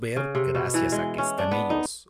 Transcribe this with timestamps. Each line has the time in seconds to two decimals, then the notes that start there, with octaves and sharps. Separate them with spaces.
0.17 C#3
0.35 C3
0.55 B2
0.74 E3
0.92 G#3
1.18 C#4
1.38 D4
1.51 B3
1.70 D#4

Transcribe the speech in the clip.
ver gracias a que están ellos